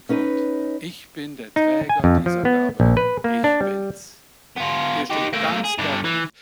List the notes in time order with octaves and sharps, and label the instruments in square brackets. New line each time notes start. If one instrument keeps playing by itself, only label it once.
[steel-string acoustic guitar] C#4 D#4 B4
[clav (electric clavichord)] D#4
G#5
F2
F3
B3
A#1
B4
A#3
D4
G3
[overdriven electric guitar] B3 F4
D#4 G4
A3 A#3
G#4
G2 D3
E3